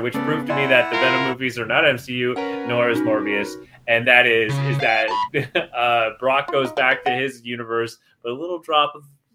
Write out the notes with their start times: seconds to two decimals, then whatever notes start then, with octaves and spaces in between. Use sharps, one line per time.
0.14 C#3 B3 A4 D5
0.49 E4 D5 F#5 G#5 C6 E6
0.93 F4 A#4
2.36 C#4 A#4 B4 F#5 A#5
2.96 D#4 F#4
4.49 C#3
4.80 F5
5.08 A5 B5
6.48 F4
6.65 D#4
6.77 F3
6.91 B4
7.06 F#5